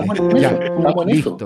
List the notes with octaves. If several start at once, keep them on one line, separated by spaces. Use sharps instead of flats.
F3
E3